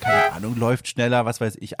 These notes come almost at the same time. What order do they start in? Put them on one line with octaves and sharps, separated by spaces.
F#5 E5 G#4 G5